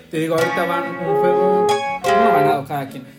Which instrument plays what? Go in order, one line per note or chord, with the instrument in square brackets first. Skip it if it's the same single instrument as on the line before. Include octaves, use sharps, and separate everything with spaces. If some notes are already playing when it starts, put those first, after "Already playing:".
[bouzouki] F3 C#4
[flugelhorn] G#4
[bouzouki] C#5 G#5
[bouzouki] G#3 G4 C5 [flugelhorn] F5